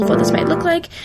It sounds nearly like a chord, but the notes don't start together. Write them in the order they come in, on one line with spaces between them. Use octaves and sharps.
G3 A3 E3 A#2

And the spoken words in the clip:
of what this might look like,